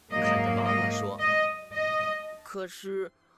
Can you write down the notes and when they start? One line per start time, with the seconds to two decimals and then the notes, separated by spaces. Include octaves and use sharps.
0.11 G#2 F#3 A#3 D#5
0.65 D#5
1.20 D#5
1.73 D#5